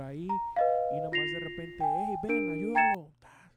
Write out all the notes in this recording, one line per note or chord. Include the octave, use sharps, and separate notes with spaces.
A#5
B4 D#5 F5
F4 A#6 C7 F7
G5 G#5
D4 A#4 D7
G5 A#5 G#6 A6 C#7 E7